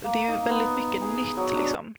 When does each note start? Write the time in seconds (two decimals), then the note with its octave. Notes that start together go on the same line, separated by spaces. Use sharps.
0.04 A#3
0.28 D#4
0.50 B3
1.01 G#4
1.37 F#3
1.55 D4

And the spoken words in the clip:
det är ju väldigt mycket nytt. Liksom.